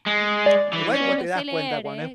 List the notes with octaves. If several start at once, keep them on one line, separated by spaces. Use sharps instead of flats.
G#3
D5
E3
C#4